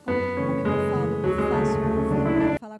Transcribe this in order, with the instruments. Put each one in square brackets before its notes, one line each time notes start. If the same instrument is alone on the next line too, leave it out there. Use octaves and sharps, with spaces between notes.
[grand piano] F#2 [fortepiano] B3
[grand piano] C#3 E3 A3 [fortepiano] C#4
[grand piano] F#2 [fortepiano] G#3
[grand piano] C#3 E3 A3
[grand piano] D2 [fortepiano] F#3
[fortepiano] G#3
[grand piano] C#3 F#3 [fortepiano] A3
[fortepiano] A3
[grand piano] D2 [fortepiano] A3
[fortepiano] C#4
[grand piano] C#3 F#3 [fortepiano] D4
[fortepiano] E4
E4
D4